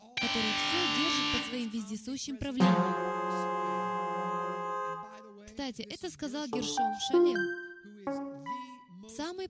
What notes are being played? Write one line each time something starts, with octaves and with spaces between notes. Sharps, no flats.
D3 G5
F3 F#3 G#4 C5
D3
G5
F4
G6
C#4
B5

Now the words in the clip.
который все держит под своим вездесущим правлением. Кстати, это сказал Гершом Шалем, самый